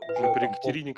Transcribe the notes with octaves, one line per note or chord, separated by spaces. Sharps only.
E5
B4
G#5
G5